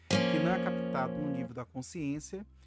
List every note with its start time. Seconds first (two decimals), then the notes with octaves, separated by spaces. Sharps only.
0.11 F3 A#3 C#4